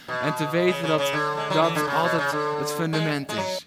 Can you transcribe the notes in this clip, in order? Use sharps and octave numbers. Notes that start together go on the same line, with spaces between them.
B2
C#3
C#3
C#3
D3
G#3
F#3
E3
D3
C#3
B2
C#3
D3
G#3
G#3
F#3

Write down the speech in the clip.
En te weten dat dat altijd het fundament is.